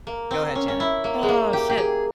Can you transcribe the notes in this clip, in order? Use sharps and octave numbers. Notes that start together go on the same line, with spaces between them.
A#3
C4
C#4
C#4
E4
A#3
G#3
A#3
G4
G4
G#4